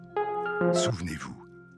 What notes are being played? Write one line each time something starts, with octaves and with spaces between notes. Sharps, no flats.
G#4
F6
F3
E5